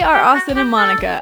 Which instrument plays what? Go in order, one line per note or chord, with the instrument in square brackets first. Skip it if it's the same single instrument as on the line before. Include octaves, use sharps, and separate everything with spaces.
[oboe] G4
F#4
G4
A4